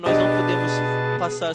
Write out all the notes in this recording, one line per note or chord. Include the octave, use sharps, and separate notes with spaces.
B2 D4 G4 G#4 D#5 A5